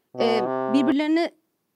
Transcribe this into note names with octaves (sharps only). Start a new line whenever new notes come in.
B2
C3